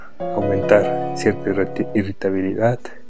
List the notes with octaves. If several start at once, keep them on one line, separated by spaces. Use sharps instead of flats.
F3 C#5 F5
C#3 B4 D#5
F3 B4 D#5
C#3 D#5 F#5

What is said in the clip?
aumentar cierta irritabilidad.